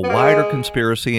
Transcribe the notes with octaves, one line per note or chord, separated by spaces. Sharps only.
B3
A#3
G#3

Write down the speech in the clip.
wider conspiracy